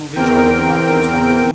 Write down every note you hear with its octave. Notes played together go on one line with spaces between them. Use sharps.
E2 C4 A#4 G5 D7